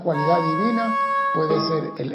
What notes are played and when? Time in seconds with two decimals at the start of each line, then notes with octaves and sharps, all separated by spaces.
0.13 C#5 A#5
0.40 C#6
1.50 G#3 E4 G#4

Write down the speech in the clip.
cualidad divina, puede ser el